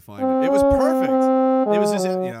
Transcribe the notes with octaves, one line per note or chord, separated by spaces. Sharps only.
C4
C#4
C4
C4
G#3
F#3